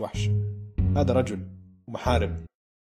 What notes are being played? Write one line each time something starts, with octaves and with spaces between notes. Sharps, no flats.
G#2
F#2
E2